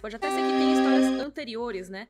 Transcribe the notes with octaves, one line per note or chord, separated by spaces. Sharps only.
C4 G4 D#5 G#6